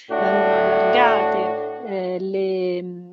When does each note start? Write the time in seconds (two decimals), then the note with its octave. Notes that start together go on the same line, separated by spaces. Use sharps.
0.10 A2 D4 F#4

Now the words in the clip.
vengono allargate eh, le